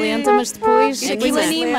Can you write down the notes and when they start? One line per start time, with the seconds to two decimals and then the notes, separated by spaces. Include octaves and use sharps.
0.26 G#4
0.63 A4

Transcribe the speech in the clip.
lenta, mas depois E aquilo anima.